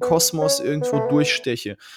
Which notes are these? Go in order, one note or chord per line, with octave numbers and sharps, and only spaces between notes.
B3
C#4
B3
A3
B3